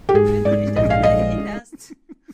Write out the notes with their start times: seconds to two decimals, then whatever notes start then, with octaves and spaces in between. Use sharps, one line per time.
0.09 G4
0.14 G#2 G#4
0.45 G#2 D5
0.76 A#1 D#5
0.90 F5
1.03 G#3 D#5